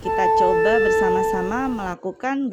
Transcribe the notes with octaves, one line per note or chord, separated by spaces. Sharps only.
A4 A5